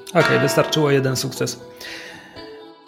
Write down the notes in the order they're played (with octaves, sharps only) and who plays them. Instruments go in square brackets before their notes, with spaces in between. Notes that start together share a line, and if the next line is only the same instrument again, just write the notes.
[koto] A#3 C4 E4 F#4 A4 A#4